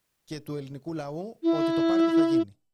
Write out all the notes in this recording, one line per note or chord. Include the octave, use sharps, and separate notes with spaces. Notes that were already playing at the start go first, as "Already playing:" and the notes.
E4